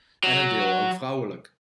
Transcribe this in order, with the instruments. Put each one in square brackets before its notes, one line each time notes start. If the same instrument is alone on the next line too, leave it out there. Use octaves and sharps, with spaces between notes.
[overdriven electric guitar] F#3